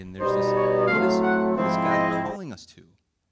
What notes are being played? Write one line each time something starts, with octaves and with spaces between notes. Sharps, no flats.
B2 G3 B3 D#4 C5
C#5
A2 F#3 A3 C4 F5
F#5
G#2 F3 G#3 C4 E4
D#5